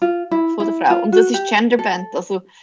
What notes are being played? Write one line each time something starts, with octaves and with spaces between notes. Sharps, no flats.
F4
E4
E4
F4
F#4
G4
A4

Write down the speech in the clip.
von der Frau. Und das ist Genderband. Also,